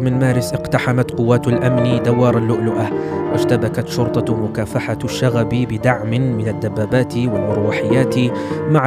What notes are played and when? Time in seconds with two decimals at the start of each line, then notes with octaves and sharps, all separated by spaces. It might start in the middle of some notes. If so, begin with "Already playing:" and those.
Already playing: F2 C5
0.12 D3
0.32 F2 D#5
0.52 D#3
0.72 G2
0.92 D#3
1.11 F2
1.32 D3
1.52 F2 D5
1.65 D#5
1.71 D3
1.78 D5
1.91 A2 A#4
2.11 A4
2.31 A2 G4
2.52 F4
2.71 G2 D#4
2.91 D#3 G4
3.11 G2 G4
3.19 F4
3.26 D#4
3.31 D3 F4
3.51 F2
3.71 D#3
3.91 F2
3.99 D#4
4.05 F4
4.10 D3
4.17 G4
4.30 A2 A4
4.71 G2
4.90 D3
5.04 C5
5.10 G2 A#4
5.31 D3
5.51 A2
5.81 D5
5.91 G2 C5
6.11 D#3
6.31 F2
6.50 D3
6.70 G2
6.90 D3
7.11 F2
7.27 D#5
7.31 D3 D5
7.42 C5
7.50 G2 A#4
7.64 C5
7.70 D#3
7.76 C5
7.90 A2 A#4
8.10 C5
8.30 G2
8.50 D#3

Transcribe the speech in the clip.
من مارس اقتحمت قوات الأمن دوار اللؤلؤة واشتبكت شرطة مكافحة الشغب بدعم من الدبابات والمروحيات مع